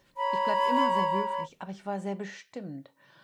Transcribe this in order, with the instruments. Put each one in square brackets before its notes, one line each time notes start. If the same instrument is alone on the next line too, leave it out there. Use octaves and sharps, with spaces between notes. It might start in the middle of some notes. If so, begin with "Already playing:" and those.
[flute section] C#5 A#5 B5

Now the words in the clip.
Ich bleib immer sehr höflich, aber ich war sehr bestimmt.